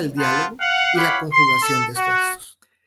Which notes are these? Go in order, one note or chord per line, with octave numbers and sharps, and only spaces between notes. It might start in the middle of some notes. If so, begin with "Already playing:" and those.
B3 F4 C5 F#5 A5
F5 F#5
G4 C#5 F5 F#5 B5
C6
A4
F#4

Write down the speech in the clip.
el diálogo y la conjugación de esfuerzos.